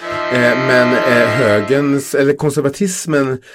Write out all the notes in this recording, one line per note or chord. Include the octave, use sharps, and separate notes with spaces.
F3 D#4 E5